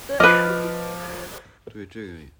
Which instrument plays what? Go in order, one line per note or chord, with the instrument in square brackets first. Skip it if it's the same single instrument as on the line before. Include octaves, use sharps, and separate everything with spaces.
[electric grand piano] F3 D6 F6 [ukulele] B4 D#5